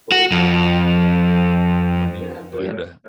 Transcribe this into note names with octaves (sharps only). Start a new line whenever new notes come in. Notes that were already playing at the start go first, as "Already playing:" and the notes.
F#4
F2